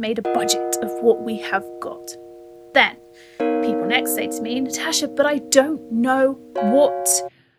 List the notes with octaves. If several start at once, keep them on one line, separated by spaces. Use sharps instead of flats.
F4 A#4 D#5 F#5
B3 D#4 A#4 C#5 F5
F#4 C#5 F5 G#5